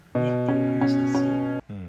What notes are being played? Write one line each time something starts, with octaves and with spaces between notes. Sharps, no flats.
B2
C#4
C#4
C#4